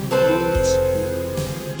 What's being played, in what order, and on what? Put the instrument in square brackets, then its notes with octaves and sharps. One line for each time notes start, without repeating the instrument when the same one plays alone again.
[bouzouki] C4 A4 B4 C5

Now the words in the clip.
用情。